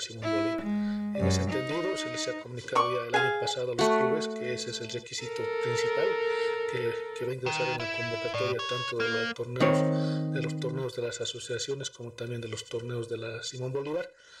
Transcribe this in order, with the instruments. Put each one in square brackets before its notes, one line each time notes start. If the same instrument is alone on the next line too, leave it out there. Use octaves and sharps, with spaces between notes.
[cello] E4
G#3
F#2
D#4
[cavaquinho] D5 C#6
G#4 F5
[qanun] A3 F#4
[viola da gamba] A4 A#4
[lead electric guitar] D#3
E4
A2
C#5
A#3
[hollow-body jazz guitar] D#3 C4 C#5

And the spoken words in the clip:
Simón Bolívar. En ese entendido, se les ha comunicado ya el año pasado a los clubes que ese es el requisito principal que, que va a ingresar en la convocatoria tanto de los, torneos, de los torneos de las asociaciones como también de los torneos de la Simón Bolívar